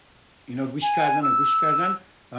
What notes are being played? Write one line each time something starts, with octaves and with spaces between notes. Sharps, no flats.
G#5
E6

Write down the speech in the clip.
اینا گوش کردن و گوش کردن و